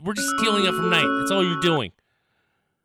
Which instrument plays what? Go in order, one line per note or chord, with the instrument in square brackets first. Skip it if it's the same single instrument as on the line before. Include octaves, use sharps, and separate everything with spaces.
[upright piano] C#4 [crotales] F#6
[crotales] E6
[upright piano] A3 [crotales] C#6
[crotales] E6
[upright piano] F#4
A4
[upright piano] C#4 [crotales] F#6